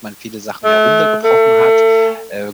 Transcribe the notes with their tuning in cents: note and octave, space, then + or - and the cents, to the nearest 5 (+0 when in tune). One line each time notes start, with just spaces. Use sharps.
A3 -35
A3 +30